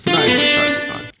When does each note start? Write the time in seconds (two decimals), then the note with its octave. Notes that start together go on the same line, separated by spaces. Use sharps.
0.08 F4
0.18 A4
0.28 B3
0.38 D4